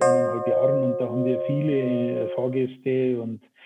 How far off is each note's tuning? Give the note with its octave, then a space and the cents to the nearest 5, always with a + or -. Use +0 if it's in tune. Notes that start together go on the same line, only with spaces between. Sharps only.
F#4 -30 C5 +30 D#5 -35